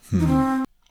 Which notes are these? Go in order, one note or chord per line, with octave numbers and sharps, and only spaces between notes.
D#4
C4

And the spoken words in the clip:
Hm.